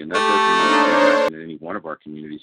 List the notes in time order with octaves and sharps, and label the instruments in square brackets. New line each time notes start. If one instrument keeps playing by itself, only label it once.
[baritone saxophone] A3 [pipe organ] G4 [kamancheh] A4
[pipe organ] A#3 D#4 [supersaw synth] D4 C5 C#5